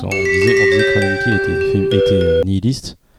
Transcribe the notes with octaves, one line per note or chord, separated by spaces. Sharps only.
G4 C#7
B6
C#7
G4
A#6
B6
C#5
G6
G5 G6
G4
G4
B4
B4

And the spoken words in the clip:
On disait, on disait que Cronenkill était, était nihiliste.